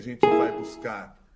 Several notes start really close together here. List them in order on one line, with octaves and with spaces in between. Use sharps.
G#4 A#3 E4